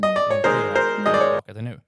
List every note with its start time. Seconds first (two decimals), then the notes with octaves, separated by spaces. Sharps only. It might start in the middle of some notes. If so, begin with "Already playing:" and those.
0.03 D#5
0.16 D5
0.30 C#5
0.44 D#3 G#3 A#4 C5
0.75 A#4 C5
1.06 D#3 G#3 D#5
1.14 D5
1.20 C#5